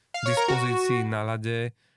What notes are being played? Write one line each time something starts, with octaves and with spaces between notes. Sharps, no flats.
F5
C#5
A#4
F#4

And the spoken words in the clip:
k dispozícii na lade